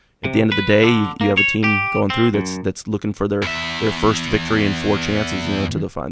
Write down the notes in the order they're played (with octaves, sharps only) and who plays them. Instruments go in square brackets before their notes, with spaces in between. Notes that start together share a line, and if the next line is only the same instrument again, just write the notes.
[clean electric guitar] C3
B4
D3
A#3
C#5
G4
C4
F#2
[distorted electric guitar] E2 E5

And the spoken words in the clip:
at the end of the day, you, you have a team going through that's that's looking for their, their first victory in four chances, you know, to Mhm. the final.